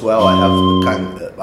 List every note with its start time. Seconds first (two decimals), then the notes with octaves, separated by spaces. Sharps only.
0.19 F#2 C6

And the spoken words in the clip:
well, I have kind. Uh,